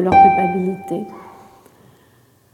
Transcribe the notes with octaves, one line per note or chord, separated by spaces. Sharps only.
G5